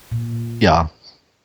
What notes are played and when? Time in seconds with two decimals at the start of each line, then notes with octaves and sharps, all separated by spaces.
0.12 A#2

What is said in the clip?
Ja.